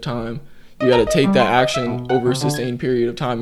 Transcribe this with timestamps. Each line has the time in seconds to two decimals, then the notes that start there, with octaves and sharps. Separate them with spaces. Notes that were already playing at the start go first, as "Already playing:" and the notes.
0.80 D#5
0.93 A#5
1.07 D#5
1.24 G3
1.39 C6
1.58 D#5
1.74 E5
1.87 B2
2.09 F#5
2.25 C3
2.41 D3
2.54 G#6